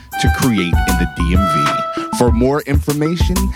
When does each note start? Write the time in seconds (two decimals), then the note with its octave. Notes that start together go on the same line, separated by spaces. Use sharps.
0.13 G5
0.76 F#5
1.37 E5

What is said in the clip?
to create in the DMV. For more information,